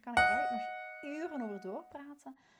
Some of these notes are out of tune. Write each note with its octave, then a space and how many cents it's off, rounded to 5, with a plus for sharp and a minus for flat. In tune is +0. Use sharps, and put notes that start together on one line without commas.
D#5 +0 F#5 -10